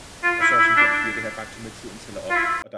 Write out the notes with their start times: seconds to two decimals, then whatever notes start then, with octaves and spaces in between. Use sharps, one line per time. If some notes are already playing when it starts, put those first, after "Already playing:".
0.23 F4
0.41 E4
0.59 E4
0.76 D4
2.30 F4
2.35 E4